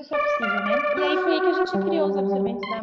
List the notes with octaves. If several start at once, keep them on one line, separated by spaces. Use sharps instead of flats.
D5
F5
D5
F#4
G3
C6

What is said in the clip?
isso é possível, né? E aí foi aí que a gente criou os absorventes da